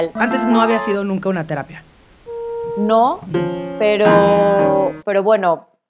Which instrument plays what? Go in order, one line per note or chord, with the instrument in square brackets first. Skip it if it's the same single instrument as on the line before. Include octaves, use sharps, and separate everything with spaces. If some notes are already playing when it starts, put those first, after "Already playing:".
[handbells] A3 E5 E6 G6
A#3 F4 F5 A5 E6
A4 G#5 A#5 D6 D#6
C#5 C6 A6
[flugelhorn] A#4
[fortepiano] F3 [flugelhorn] C#4
[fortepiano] F2 D#3 E3 [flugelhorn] D#4
[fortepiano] D#3 [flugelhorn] C#4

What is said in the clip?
Antes no había sido nunca una terapia. No, Pero, pero bueno,